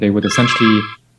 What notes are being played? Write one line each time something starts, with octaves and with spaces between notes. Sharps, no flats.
C6 D6 E6 G#6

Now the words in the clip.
they would essentially